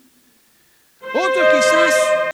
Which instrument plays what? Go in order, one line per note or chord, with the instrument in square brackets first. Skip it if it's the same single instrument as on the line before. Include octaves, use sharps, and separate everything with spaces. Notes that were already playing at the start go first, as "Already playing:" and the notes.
[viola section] C5
[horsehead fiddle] D#5